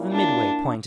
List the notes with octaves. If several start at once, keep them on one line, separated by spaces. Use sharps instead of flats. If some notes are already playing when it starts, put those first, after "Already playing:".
Already playing: A#2 G3 A#3 C#4 E4
D4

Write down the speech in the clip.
the midway point